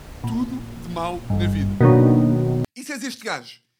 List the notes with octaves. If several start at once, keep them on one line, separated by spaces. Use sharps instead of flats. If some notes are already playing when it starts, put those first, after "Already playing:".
A#2
G#1 G2
B2 D#3 F#3 A#3 D4